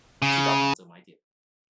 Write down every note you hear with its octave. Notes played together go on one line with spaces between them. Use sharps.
C#3